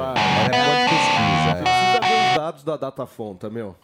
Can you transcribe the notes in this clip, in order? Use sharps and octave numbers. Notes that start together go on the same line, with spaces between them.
C#2 F#2
B3
C4 D4
D#2
F#4
C2 F#4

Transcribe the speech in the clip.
Faz. Ela é, É? boa de pesquisa. Você é. precisa ver os dados da Datafonta, meu.